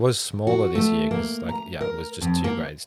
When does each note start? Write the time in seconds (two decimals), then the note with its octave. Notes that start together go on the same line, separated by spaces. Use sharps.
0.47 F#4
0.75 A3
1.11 A#3
1.49 A#5
1.81 A#4
2.21 F2
2.44 A#3